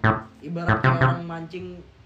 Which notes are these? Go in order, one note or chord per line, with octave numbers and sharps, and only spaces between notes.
A2
A2
C3
C3